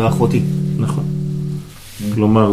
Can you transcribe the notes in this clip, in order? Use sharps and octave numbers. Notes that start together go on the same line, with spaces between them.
D3 F#3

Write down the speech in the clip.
אחותי. נכון. כלומר,